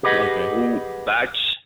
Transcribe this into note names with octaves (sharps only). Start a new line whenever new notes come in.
G4 G#4 B4 D#5 F#5